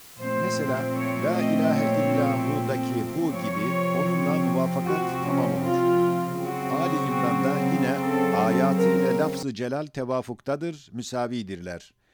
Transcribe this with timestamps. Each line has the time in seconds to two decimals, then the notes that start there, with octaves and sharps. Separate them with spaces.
0.18 A#2 F3 A3 C4 C5
0.96 C#5
1.35 D#5
1.74 C#5
3.31 C3 F3 C4 C#5
4.87 F#4
5.26 C#4
5.65 F4
6.43 C#3 F#3 C4 F#4
7.99 A4
8.78 A#4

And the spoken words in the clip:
Mesela La ilahe illahu'daki hu gibi onunla muvafakat tamam olur. Ali İmran'da yine ayatı ile lafz-ı celal tevafuktadır, müsavidirler.